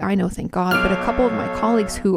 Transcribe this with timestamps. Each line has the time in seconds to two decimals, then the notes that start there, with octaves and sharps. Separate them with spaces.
0.71 B1 A4 C#5 F5 D6 F6 D7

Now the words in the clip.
I know, thank God, but a couple of my colleagues who